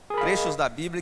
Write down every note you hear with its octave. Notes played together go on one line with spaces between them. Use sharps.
G#4 A#4 D#5 F5 B5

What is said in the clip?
trechos da Bíblia